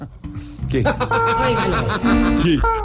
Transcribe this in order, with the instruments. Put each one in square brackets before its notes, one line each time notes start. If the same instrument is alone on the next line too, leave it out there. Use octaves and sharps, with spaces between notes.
[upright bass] D4
C2 A#2
A1
D1 C2
[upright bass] F2 [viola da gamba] A#3 B3 D4